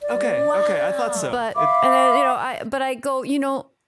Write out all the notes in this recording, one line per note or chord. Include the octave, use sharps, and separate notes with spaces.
D5
E5 F5 B5 D6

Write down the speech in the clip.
okay, okay. I thought so. But, It- and then, you know, I, but I go, you know,